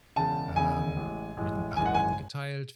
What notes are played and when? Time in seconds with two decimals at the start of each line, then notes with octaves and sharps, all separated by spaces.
0.16 E1 E2 C#3 A5
0.56 E1 E2 C#3 G#5
0.97 A1 A2 G#3
1.37 A1 A2 G#3
1.76 G#1 F#2 E3 G#3 G#5
1.85 F#5
1.94 G#5